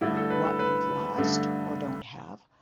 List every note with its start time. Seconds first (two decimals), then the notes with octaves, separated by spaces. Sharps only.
0.01 G2 D3 A3 E4
0.17 A4
0.30 B4
0.45 A4
0.59 B4
1.17 G2 D3 A3